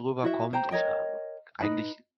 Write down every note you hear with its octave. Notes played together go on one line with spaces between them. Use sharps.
E4 F#4 E5
C5 G5 A#5
A#4 C#5 D#5 G5
D#4 B4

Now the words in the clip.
rüberkommt. Äh, eigentlich